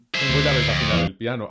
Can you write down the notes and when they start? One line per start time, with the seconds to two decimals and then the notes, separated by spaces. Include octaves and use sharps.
0.15 E4 C5
0.29 D2
0.68 F2
0.92 E2 E3 D5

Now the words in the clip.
tengo llaves de afinar el piano.